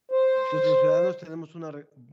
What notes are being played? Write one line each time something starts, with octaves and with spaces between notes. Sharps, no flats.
C5